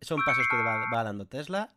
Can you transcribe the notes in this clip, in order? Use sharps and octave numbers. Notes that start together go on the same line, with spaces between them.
C#6 E6 G6 D7
C#7
C7
A5 C#6 F6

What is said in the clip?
son pasos que va, va dando Tesla.